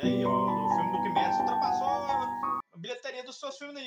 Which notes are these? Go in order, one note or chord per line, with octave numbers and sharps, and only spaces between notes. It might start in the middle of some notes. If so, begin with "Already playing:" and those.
B2 G3 B3
A#5 C6
A5 B5
A5
G#5 A#5
G#5 A#5
G5 A5
G5 A5
F#5 G#5
G#5 A#5
G#5 A#5
C#6 D#6